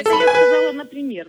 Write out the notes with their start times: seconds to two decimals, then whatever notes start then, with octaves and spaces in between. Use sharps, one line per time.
0.06 A4
0.13 B5
0.20 B4
0.27 G#5
0.35 B4